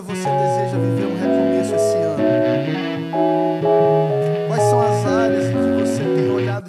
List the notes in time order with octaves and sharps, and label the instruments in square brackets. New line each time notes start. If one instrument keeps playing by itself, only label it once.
[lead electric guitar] F#3
[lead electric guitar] C#3 [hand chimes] F#4 C#5 G#5
[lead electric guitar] B2
[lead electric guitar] A#2 [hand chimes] C#4 E4 B4
[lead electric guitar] G#2
[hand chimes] A#3 C#4 F#4 B4 E5
G#4 B4 E5
[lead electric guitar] G#2 [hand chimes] B3 D#4 F#4 C#5 E5
[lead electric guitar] B2
B2
C#3
[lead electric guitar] D#3 [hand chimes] C#4 E4 A#4
[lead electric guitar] F#3
E3
E3
[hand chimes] D#4 F#4 C#5 E5 G#5
[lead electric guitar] E3 [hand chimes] E4 G#4 C#5 E5 G#5
[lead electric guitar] E3
D#3
[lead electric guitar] C#3 [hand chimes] G#4 D#5 F#5
[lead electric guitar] D#3
E3
D#3
[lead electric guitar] A#2 [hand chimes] G#4 D#5 G#5
[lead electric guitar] A#2
[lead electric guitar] F#2 [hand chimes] C#4 F#4 C#5
[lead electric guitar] G#2
G#2
A#2
[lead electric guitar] F#2 [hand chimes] A#3 C#4 F#4 C#5
[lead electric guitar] G#2
[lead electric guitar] E3 [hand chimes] C#4 F#4 B4
[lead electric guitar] D#3
G#2
A#2